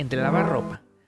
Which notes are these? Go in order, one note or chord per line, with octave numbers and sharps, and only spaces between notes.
E3 G#3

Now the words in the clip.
Entre lavar ropa,